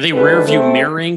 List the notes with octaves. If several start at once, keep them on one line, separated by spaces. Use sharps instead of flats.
D2 G#2 D#3 A4 B4
A3 C4 A4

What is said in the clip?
they rear view mirroring